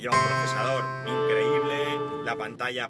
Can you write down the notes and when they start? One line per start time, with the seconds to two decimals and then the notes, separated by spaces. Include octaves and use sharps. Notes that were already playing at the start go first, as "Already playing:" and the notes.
0.12 C3 C6 C#6
1.05 D4 A4